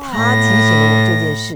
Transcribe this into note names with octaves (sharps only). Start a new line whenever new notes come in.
A2 A#6